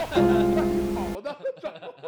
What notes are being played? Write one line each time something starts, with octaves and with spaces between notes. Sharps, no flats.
C2 C3 G#3 F4